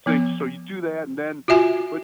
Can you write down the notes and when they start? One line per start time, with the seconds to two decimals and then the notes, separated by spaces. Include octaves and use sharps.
0.06 F3 B3
1.48 F4 F#4 E5 G#5